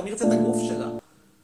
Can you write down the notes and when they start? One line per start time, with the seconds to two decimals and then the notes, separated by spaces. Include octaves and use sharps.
0.23 A#2 A3 D4